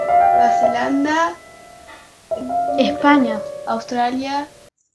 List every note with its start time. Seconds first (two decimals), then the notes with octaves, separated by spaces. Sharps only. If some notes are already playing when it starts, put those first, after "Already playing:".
Already playing: D5 E5
0.08 F5
0.20 G5
0.34 F5
0.63 E5
2.31 E5
2.49 F5
2.68 D5
2.87 D5
3.00 C#5
3.14 C#5
3.28 D5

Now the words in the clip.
Nueva Zelanda, España, Australia